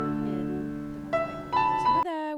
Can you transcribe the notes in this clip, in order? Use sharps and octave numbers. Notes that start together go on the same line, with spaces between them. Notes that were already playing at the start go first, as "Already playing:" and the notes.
Already playing: D3 A3 E6
E5
B5
A5
B5